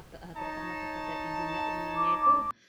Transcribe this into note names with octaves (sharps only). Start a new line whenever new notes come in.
D#4 C#5 A5
D6